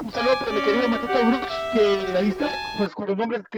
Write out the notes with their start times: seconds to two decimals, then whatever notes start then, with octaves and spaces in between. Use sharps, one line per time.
0.14 G#5 D6
0.49 C#4 D5
1.07 G4 F#5
1.49 E5
1.99 F#4 G4
2.39 G#5 A5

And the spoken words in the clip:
Un saludo para mi querido Matito Bruce, que ahí está, pues con los nombres que